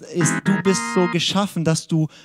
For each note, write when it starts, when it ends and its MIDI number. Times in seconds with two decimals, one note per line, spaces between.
0.21 0.39 52
0.21 0.39 56
0.21 0.39 59
0.21 0.39 60
0.21 0.39 63
0.21 0.39 66
0.46 0.60 51
0.46 0.60 52
0.46 0.60 58
0.46 0.60 68
0.65 1.13 58
0.65 1.13 84
0.65 1.13 87